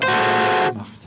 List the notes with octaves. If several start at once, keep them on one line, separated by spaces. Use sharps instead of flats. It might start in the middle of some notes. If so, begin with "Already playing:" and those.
F#4 G#4 A4 C5